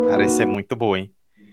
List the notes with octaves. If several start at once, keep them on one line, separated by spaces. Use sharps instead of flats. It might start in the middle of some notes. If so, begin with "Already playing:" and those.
Already playing: A#3 D#4 B4
F#4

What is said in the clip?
Cara, esse é muito bom, hein?